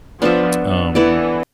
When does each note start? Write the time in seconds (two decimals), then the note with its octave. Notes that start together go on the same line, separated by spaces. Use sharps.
0.22 F3 B3 D4 A4 E5
0.95 E3 B3 E4 A4 D5